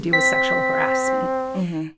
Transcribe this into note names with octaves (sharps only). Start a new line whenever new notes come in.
C4 B6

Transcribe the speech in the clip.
do with sexual harassment, mm-hmm.